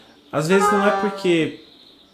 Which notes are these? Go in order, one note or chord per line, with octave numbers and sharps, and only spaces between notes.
A#4
G#4
C5
G4
G3